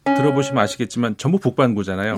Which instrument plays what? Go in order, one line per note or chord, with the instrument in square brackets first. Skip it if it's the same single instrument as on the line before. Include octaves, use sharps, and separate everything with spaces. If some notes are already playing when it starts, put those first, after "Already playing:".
[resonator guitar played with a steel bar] C#4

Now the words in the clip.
들어보시면 아시겠지만 전부 북반구잖아요.